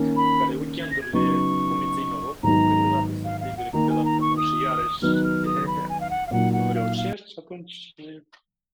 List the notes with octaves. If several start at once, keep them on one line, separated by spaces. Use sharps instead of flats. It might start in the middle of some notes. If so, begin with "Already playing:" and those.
Already playing: D#3 A#3 C#4
B5
G#6
A#6
G#6
C#3 F#3 B3 D#4 C#6
G#2 D#3 F#3 B3 D#4 A#5
F5
F5
F#5
D#3 A#3 D#4 A#5
G#5
A#5
C#6
D#6
D#3 F#3 B3 D#4 F6
F#6
F6
D#6
B5
G#5
F5
F#5
F5
A#2 F#3 A#3 D#4 F#5
F#5
F5
F5